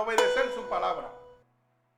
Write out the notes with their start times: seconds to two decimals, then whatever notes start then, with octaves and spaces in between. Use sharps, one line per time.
0.18 B4